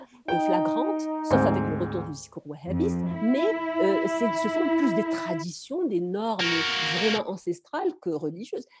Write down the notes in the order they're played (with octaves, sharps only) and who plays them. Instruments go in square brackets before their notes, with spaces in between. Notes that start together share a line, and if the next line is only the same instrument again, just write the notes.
[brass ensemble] D#4 [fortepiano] G5
[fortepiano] D2 G#2 C4
[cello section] F2
E4
[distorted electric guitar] A#3 F#4